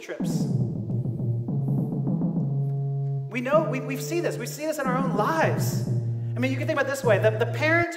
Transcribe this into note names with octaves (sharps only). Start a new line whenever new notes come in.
E3
D3
C#3
A#2
A2
A2
A#2
A2
A#2
C#3
C#3
D3
C#3
E3
E3
C#3
D3
E3
E3
D3
A#2
A#2
A#2
A#2
A#2